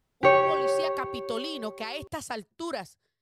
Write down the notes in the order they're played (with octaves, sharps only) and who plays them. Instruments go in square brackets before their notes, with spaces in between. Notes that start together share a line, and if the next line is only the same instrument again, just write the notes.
[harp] G4 C#5